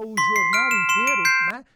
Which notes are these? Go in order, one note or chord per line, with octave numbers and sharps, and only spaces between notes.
C6 B6
C7
F6 D7
E7
C6 E7
D7
G6 C7